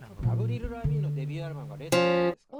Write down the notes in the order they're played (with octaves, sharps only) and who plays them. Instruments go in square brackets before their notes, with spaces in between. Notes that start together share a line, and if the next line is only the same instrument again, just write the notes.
[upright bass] A#2 F#3
B3
D3
[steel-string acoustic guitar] F3 C#4